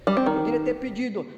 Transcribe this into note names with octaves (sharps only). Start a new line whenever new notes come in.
G3
C4
D#3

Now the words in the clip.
poderia ter pedido,